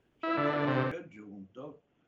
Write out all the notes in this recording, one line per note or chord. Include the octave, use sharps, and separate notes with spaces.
E4
D3
C3